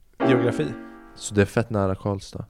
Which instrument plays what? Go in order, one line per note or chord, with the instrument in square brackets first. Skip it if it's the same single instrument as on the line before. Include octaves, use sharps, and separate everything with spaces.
[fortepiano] A#3 C#4 E4 G4